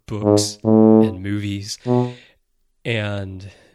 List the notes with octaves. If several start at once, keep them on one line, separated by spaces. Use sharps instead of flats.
G#2
A2
B2